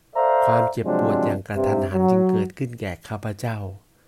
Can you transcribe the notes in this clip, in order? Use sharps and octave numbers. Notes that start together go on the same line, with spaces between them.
A4 C5 D5 E5 F5 A#5
C3 F3 F#3 G#3 C4 D4
G2 C3
F#3